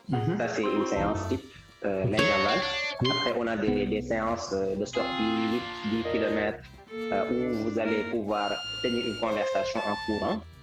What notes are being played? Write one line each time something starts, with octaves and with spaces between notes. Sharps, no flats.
G#4 F#5
A3 G#4
C4 C6 E6
E4 F#4 C#6
E1 B1 E3 D#4 A5
F#2 A3
F#3 C#5
C4
D4
C6
C2 B3
C4 F4 G#4
A#3 D4
A#2 D#5
A#3 A4
D4
A#3 A#4
F6
C5
A5